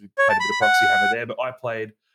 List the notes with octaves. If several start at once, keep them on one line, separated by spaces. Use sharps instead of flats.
C#5
A5
B5
B5
F#5